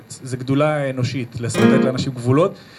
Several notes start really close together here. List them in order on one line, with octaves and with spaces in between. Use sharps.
F3 G#3 A#3